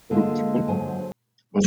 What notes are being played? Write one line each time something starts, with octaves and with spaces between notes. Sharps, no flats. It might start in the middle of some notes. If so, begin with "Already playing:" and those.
D3 G#3 A#3 F4
F#3 C5 G#5 A5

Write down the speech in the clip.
Produktion, was